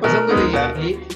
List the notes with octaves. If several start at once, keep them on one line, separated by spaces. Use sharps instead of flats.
B2 A#4
G#3 B3 D#4
B2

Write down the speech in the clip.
pasando de,